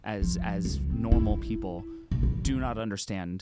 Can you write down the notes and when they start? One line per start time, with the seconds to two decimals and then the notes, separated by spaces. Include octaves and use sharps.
0.22 F3
0.65 C#2
0.91 C4
1.12 E4
2.12 A#1
2.23 E3
2.46 D3